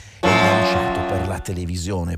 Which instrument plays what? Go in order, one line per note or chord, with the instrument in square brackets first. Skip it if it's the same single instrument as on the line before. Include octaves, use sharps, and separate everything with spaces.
[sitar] F#2 F3 F#3